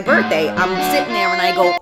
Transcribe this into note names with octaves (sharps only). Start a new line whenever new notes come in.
A2
G#2
F#3
D4 F#4
F4
F4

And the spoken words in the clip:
birthday, I'm sitting there and I go